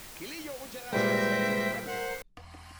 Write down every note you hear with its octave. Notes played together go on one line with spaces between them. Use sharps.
A#2 G3 G#3 B4 C5 E5 G5 A#6
A#4 C5 F#5